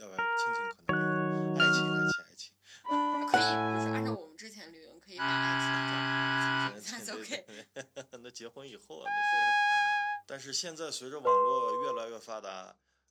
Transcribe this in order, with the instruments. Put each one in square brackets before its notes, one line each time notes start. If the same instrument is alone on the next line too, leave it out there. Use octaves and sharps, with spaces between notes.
[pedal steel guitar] A#4
[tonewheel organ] D#3 F#3 [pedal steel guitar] C#5 F#6
[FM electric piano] F6
[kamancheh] D4 B5
[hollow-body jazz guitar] A2 F#5 [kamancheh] E5 G#5
[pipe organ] C3 C#4 B5 F#6 G#6
[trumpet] G#5
[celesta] B4 C6